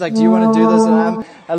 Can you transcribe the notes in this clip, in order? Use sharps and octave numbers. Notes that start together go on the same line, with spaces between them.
A3